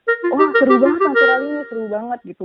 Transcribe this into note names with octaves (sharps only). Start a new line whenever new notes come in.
A#4
F4
G4
A#4
G4
F4
G4
A#4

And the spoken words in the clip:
wah seru banget natural ini seru banget gitu.